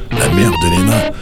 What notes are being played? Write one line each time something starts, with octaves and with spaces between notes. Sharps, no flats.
A#2 A4
F4
A5 A#5
C#4
D4 D#5